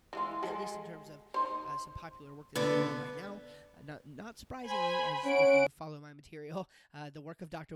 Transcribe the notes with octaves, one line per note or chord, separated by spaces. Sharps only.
E3 G#3 F4
G#3 G#4 A4
D#4 C5
D3 B3 B4 D5
C5 G#5 B5
C#4 F#5 D7